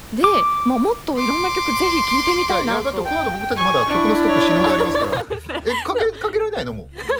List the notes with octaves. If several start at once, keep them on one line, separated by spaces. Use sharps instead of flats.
D6
C6 D6
G5
G#5 C#6
D4 E4
C#5